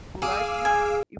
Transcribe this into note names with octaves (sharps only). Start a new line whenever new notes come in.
G#4 F5 D6 E6
G#5